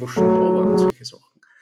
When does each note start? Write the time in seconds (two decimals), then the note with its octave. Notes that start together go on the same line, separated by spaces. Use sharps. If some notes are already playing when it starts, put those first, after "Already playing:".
0.16 F#3 A3
0.65 G#3
0.74 F#3